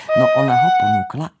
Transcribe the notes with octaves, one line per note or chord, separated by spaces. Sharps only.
D#5
F#5